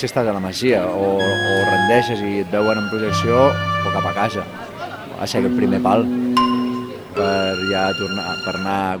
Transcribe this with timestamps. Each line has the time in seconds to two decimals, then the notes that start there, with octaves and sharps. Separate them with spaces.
0.72 A#3 D#4 F4
1.19 G#2 F4 G#6
1.63 G#5
2.60 F6
3.07 G2 E3 D5 D6
5.37 B2
6.37 C6
7.17 G#4 F6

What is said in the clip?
si estàs a la Masia, o, o rendeixes i et veuen en projecció, o cap a casa. Va ser el primer pal per ja tornar, per anar